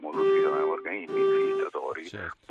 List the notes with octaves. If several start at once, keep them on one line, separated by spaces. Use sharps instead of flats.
G4
G4